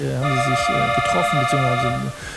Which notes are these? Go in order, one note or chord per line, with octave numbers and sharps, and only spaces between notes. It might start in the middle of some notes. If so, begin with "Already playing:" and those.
D5 F5 D#6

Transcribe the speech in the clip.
äh, haben sie sich äh, getroffen, beziehungsweise haben sie,